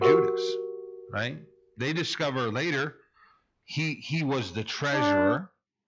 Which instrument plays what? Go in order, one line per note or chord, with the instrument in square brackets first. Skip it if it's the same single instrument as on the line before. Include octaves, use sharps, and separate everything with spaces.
[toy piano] F#4 G4 A#4 F#5 C#6
[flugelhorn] D4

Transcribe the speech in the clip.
Judas, right? They discover later he, he was the treasurer